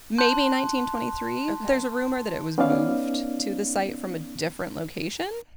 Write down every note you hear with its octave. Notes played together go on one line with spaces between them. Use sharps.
A5 C6 F#6 G6
B3 C#4 D#4 D5 F5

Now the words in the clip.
maybe 1923. Okay. There's a rumor that it was moved to the site from a different location.